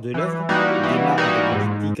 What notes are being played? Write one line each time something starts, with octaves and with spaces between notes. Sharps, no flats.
E3
G3 A#3 D#4 F#4
E3
G3 A#3 D#4 F#4
G#2